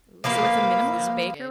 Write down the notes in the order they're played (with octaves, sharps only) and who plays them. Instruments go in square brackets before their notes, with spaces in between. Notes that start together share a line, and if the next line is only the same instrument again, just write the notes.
[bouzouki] F3 A#3 B4 F5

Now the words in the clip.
so it's a minimalist baker good.